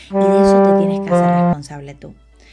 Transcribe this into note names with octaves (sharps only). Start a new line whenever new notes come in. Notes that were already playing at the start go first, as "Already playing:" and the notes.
G3
F3